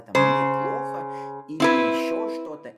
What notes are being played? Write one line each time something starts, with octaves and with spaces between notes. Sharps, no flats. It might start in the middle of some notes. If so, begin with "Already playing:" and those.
C#3 C5
C4 E4 B4